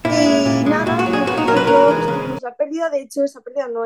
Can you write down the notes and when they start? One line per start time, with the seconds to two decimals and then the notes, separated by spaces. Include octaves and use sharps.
0.05 A#2 E4
0.26 G#3
0.46 A#2
0.66 G#3
0.86 A#2 F#4
0.99 F#4
1.06 F#3
1.13 G#4
1.26 A#2 F#4
1.37 D#4
1.47 F#3 A#4
1.57 B4
1.67 C#3 A#4
1.88 E3 G#3
2.08 C#3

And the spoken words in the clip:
Y nada, mi marido y yo pues tuvimos la pérdida, de hecho esa pérdida no